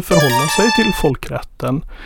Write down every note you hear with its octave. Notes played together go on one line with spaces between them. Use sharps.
D5
G#6
A#5
D6
A5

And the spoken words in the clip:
förhålla sig till folkrätten,